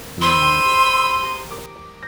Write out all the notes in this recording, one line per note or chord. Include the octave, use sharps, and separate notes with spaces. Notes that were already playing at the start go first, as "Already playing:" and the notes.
C5 B5 C6 E6 D#7